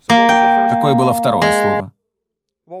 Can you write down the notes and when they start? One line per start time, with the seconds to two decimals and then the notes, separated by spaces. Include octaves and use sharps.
0.10 A#3
0.29 G5
1.42 G#3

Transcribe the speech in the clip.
Какое было второе слово?